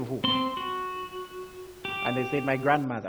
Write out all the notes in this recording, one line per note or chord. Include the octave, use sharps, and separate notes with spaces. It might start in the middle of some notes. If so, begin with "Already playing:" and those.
C4 C6
F#4
G4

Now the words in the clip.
who? And they said, My grandmother.